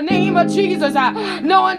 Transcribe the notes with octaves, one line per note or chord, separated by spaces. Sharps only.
D#3 G#3 C4 G4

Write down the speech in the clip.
name of Jesus, knowing